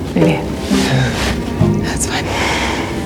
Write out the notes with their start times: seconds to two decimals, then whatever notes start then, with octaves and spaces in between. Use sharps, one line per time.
0.21 D#4 G4 G#4 B4 D5
0.71 G3 C4 G4
1.59 A2 D#3 G#3 F4